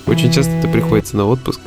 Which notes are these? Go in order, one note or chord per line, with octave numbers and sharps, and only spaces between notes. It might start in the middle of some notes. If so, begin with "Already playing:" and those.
E3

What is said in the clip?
Очень часто это приходится на отпуск.